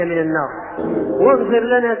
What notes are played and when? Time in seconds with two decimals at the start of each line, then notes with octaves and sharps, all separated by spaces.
0.78 E2
0.83 A2
0.89 F2
0.94 G#2
0.99 C3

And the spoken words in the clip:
من النار. واغفر لنا